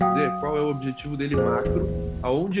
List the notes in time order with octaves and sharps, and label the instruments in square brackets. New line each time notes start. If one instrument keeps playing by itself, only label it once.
[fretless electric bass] F#3 [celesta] F5 G5 D#6
[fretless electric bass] F2 A#2 [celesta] G#4 C5
[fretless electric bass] D1 A#1 E2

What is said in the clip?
dizer qual é o objetivo dele macro, aonde